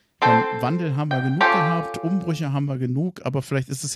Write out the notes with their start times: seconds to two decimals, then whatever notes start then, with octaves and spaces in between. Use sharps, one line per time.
0.22 C4 A4 C5
1.11 G5
1.41 C#4 F4 G4 A4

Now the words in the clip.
Ich meine, Wandel haben wir genug gehabt, Umbrüche haben wir genug, aber vielleicht ist es